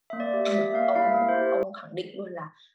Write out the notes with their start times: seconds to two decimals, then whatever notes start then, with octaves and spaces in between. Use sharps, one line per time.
0.10 A#3 E5
0.20 D5
0.34 G4
0.48 E5
0.54 A#3
0.74 A#3 F5
0.95 E4 F5
1.02 E5
1.14 A#3
1.28 C5
1.35 G4